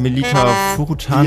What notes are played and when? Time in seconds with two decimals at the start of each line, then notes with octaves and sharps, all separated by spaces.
0.23 B3
0.34 G3
0.44 G3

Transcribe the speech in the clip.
Melita Furutan.